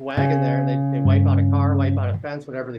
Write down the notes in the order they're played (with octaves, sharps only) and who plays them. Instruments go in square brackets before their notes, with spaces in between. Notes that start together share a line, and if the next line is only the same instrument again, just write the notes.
[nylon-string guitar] C#3
[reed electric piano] G2